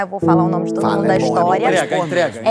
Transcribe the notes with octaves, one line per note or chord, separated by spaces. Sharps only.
E3 A3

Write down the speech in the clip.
Eu vou falar o nome de todo Fala, mundo é da bom, é bom história. pra Entrega, entrega.